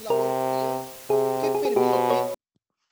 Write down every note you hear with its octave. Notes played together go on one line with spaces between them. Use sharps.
C3 A#4
C3 G#4
G#4
G#4
G#4
B2 G4
C5
C#5